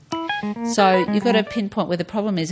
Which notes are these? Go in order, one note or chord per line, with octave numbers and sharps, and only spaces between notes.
E4
G#5
G#3
A#3
A4
B4
G#3
G3
D5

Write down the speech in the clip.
So you've got to pinpoint where the problem is.